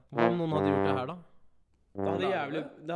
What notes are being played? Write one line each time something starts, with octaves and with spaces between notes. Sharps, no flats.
A#2
G2
G2